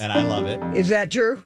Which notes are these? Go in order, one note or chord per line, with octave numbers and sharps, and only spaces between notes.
F2 D4
G3
F2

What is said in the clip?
And I love it. Is that true?